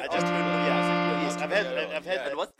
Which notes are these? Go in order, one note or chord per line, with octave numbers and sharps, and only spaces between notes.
F3 D4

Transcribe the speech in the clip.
an I just article. don't know. I'm Yeah, gonna send you an yes, I've article, heard. yeah, I've heard. yeah. and what's